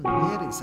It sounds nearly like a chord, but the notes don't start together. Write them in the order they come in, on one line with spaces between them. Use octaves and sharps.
F#4 F3 C#4 D#3